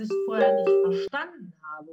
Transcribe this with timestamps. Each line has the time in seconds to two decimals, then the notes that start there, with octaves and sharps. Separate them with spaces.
0.10 G4
0.38 A#4 C#5 G5
0.67 G4